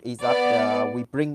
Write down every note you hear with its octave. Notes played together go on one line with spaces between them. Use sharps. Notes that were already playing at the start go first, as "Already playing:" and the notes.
B3 D5